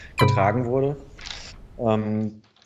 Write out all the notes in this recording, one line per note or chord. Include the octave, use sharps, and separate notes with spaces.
G#2 C3 B5 D7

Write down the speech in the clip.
getragen wurde. Ähm,